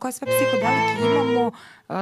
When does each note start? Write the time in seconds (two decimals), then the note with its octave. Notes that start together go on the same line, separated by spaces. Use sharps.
0.26 A#2 C5
0.63 A2 E3 A4
0.98 A2 E3 A#4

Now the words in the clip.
koje sve psihodelike imamo uh,